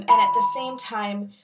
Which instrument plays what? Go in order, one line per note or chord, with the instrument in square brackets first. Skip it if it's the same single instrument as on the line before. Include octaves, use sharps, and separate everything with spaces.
[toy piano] B5